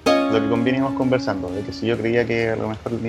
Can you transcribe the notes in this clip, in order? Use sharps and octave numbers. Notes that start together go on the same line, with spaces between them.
C#4 F4 C#5 D#5